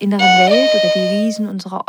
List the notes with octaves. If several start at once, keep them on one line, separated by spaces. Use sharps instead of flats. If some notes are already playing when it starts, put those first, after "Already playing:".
F#5
D#5